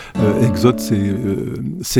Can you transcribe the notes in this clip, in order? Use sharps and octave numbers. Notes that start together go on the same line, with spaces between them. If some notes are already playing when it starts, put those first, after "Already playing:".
A3 D4 E4 C#5 D5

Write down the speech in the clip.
Euh, exote, c'est euh,